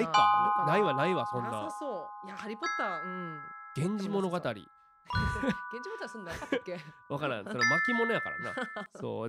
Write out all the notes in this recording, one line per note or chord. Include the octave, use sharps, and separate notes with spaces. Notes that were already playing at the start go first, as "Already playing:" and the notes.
G#5 C6 D#6 F#6
E6 G#6 C7
B5 D6 F#6
E6 A6 C7